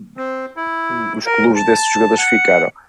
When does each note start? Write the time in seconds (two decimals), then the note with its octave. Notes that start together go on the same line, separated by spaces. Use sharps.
0.17 C4
0.57 E4
1.26 A#4
1.56 A5
2.18 F#5